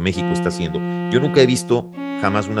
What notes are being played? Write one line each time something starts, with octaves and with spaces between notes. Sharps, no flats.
F3
F3
C#4